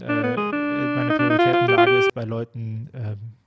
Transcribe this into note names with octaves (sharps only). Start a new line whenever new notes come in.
D4
B3
G#3
D4
D#4
D4
D#4
F4
F4
G4
F4
G4